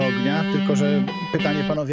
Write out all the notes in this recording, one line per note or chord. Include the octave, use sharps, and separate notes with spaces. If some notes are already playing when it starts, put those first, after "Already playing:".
G3
B4
G3